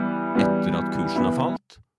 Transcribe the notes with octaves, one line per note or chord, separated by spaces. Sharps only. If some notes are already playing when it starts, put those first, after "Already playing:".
Already playing: E3 G3 B3
E3 G3 B3
E3 B3 E4